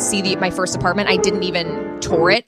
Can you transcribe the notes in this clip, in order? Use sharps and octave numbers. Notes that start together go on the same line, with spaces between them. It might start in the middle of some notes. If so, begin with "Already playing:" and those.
Already playing: A2 F3 B3 D4 G#4
E3 B3 D4
C2 C3 G#3
A4
F3 G#3 D4 G#4
F3 G#3 D4 A4
G#4
E2 D3 G#3 F4 A4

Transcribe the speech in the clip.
see the my first apartment. I didn't even tour it.